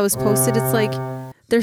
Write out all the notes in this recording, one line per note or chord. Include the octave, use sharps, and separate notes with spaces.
C3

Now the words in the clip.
was posted, it's like they're